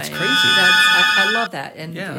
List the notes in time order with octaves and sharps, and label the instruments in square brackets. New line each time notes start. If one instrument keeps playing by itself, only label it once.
[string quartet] A5 D#6 F#6 G#6 A6